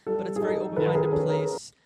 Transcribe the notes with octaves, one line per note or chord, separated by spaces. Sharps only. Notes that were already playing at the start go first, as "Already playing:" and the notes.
G3 A4
G#4
D#4 A4
D#3 A4 B4
G#4 A#4
C#4 A4 B4
G#4 A#4